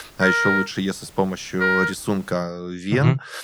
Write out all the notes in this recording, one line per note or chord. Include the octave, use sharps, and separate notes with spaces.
A#4
A#4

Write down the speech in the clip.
а еще лучше, если с помощью рисунка вен,